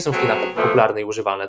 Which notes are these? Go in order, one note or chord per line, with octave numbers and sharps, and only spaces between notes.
F#3 G#3 A3 B3 C4 G#4
A#2 D3 E3 F3 A3